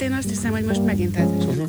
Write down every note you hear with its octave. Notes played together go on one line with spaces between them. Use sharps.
G2
G3 A#3
G2
G3 A#3
G2
F3 G#3 C#4 G#4